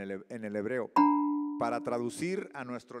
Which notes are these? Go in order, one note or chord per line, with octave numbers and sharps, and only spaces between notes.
D4 F#5 A#5 B5